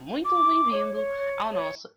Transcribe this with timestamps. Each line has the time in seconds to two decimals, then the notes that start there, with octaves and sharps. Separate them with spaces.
0.25 D6
0.72 C#5
0.96 C#5
1.54 C#5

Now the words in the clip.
muito bem-vindo ao nosso